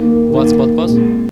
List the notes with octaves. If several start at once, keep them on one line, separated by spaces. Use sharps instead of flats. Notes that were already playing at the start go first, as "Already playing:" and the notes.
Already playing: D#2 D#3 A#3
D#2 D#3 A#3
A#2 G#3 C4